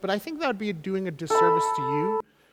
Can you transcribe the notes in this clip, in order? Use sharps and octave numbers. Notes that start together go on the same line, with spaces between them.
A4 B5